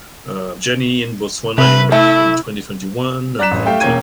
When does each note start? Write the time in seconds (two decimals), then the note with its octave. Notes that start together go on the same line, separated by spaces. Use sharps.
1.58 C3 A3 B4
1.92 A3 E4
3.39 D5 A#5 F#6 B6 E7
3.51 A1
3.66 A3 G4 F5 G5
3.80 E1 A#3 C#4 G5 G#6 D#7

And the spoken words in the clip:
uh, Jenny in Botswana in in 2021, and then